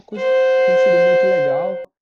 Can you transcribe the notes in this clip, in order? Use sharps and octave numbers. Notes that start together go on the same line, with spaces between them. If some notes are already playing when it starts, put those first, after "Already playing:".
C5 F#5